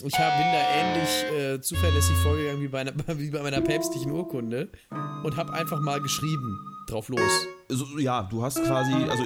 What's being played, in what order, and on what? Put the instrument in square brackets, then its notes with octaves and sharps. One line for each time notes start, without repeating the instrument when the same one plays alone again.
[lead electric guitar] C5 F#5
[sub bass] F2 [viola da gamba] C#5
[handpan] E4 F4
[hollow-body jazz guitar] C2 D3 [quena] D#6
[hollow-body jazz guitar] E2 A#5 [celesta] F#4 [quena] A#4 [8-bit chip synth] C#5
[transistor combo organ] E4
G#5
D#3
A4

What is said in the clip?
ich hab, bin da ähnlich äh, zuverlässig vorgegangen wie bei, einer, wie bei meiner päpstlichen Urkunde und habe einfach mal geschrieben drauf los. Also, ja, du hast quasi, also